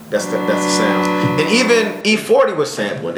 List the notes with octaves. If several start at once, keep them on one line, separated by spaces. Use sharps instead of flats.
F#3 D4 B4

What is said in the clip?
That's the, that's the sound. And even E40 was sampling.